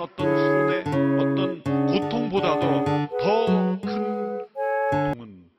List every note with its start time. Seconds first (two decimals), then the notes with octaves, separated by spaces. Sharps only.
0.19 D3 E4 G#4 C#5
0.86 D3
0.92 C#3 E4 G#4 C#5
1.65 C#3 D4 G#4 D5 F#5
2.02 D3
2.37 D3 D4 G#4 D5 F#5
2.62 C#3
2.86 D3
3.10 G#4 B4 F#5
3.47 F#3
3.83 G#3 G#4 B4 F#5
4.56 A4 C#5 G#5
4.92 D3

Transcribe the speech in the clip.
어떤 손해, 어떤 고통보다도 더큰 고통은